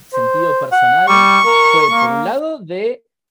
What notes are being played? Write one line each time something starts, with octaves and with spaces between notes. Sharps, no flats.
C5
F#5
G3 C#6
A#4
A#3